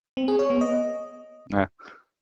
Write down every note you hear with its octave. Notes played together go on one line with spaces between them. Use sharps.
C4
G#4
C#5
B3
D#5